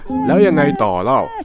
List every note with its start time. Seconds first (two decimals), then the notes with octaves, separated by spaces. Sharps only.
0.10 E2 C4
0.28 F#3
0.48 E2